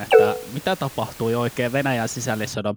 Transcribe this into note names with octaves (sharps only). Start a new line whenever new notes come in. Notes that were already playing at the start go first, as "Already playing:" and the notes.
A4 B4 F#5 E7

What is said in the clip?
että mitä tapahtui oikein Venäjän sisällissodan